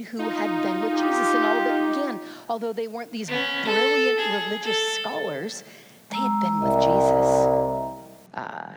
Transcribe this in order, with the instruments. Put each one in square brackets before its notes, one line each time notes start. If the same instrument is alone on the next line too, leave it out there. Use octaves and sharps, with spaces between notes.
[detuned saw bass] D#4 [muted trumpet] F4
[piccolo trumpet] G4
[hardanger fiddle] B3 C#4
A4
G#4
A4
[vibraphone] G#3 A#5 E6
[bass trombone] C2 [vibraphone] D#5 E5 A#5